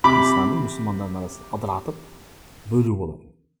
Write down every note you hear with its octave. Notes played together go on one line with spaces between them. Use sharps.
C3 B5 D6